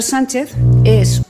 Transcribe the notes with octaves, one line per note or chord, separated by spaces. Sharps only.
B1 B2